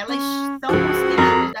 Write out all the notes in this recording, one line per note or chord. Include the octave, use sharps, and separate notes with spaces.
C#4
C#2 F3 F#4
F2 A#4